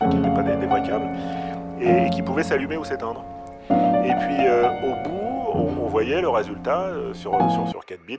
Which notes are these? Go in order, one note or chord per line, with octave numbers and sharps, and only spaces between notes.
F2 C#3 F#3 A3 C#4 F#5
F5
D5
F#5
F#2 F3 A3 C#4 F4 F5
A2 F#3 B3 D4 F4 F5
F5
D5
F#5
F5
F5
F#5
F2 D3 F3
F#5
A2 F3 B3 F4 G#5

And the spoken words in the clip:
des, vrais câbles, et, qui pouvaient s'allumer ou s'éteindre. Et puis euh, au bout, on, voyait le résultat euh, sur, sur, sur 4 bits,